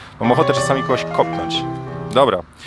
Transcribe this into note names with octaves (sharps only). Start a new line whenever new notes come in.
C3 D5
C#5
E2 D5
D5
E2 D#5
F5
E3
G5
C3
E2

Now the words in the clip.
Mam ochotę czasami kogoś kopnąć. Dobra.